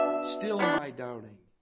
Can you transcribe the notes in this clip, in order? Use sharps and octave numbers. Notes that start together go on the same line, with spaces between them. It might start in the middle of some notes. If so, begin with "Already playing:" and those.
Already playing: B2 B3 D4 E5
E3 B3 D4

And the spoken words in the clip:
Still my doubting.